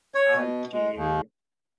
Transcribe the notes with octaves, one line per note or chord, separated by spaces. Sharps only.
C#5
B2
G#3
D#2